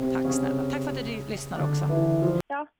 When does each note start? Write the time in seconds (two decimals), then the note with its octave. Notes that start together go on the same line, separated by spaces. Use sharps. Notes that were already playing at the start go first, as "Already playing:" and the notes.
Already playing: C3 C4
0.25 C#3 C#4
1.56 D3 D4
1.89 E3 E4
2.22 F3 F4